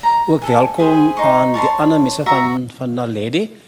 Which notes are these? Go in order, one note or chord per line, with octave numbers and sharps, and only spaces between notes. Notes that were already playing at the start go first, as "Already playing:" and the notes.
A#5
A4 G#5
E4 G#4 C5 G#5
D#4 C6 C#6
C#5 A5 A#5 C6
F#4 E5 A#5